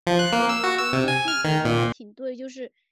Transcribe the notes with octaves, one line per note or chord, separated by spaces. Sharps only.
F3
F#6
A#3
E6
F#4
E6
C3
G#5
F6
D#3
A#2